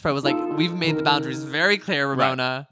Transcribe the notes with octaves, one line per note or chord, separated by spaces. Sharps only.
D#4 F4 A4
D#3 A#4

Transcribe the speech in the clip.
pro was like, we've made the boundaries very clear, Ramona.